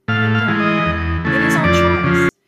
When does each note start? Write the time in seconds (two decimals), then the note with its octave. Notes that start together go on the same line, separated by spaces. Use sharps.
0.08 A2 F5
0.35 F5
0.48 E3 G#3
0.60 D#5
0.86 E2
1.25 C#3 E3 A3
1.64 F2 D5
2.03 C#3 F3